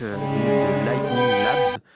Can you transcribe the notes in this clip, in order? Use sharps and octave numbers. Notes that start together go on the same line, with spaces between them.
C#3 G3 G#3
B3 G5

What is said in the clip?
euh, de Lightning Labs,